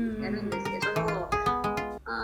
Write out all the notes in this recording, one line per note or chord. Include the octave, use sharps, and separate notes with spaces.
A#4
A#4
C5
E3
F4
G#4
B3
G#3
F4